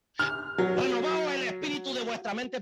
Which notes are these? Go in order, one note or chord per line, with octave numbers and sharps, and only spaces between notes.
F6
F#3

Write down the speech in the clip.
Renovado el espíritu de vuestra mente.